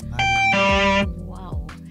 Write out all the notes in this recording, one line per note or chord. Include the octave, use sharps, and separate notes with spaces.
G5
G3